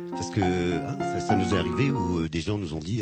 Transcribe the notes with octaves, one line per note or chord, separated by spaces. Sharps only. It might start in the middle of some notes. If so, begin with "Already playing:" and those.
Already playing: F3
C4 A#5
C#3 F#5
C#3 F5
F3 F5
A#2 F#5
C#6
F#3
D#6
A#3
A#5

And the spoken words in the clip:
Parce que hein, ça, ça nous est arrivé où euh, des gens nous ont dit.